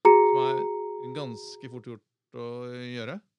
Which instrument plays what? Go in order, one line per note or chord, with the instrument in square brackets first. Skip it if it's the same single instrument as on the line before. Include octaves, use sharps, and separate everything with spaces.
[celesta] F#4 G#4 A#5 C#7